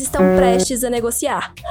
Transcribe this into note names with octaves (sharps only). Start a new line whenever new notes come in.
F#3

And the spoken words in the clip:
estão prestes a negociar.